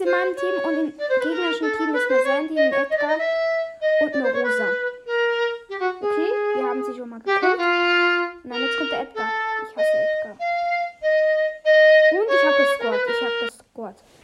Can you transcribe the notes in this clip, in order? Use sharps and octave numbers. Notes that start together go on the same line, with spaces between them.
C5
C#5
D5
C5
B4
A#4
A4
A4
B4
C5
C#5
D#5
C#5
D#5
D5
D#5
E5
D#5
D5
C5
C#5
B4
A#4
G4
F#4
G#4
G4
F#4
F4
A#4
A4
D#5
F5
D#5
D#5
C#5
A#4
B4
A#4